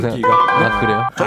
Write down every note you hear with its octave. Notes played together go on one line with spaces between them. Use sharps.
B4
D6
C6
G5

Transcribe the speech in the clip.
붉은기가. 아 그래요?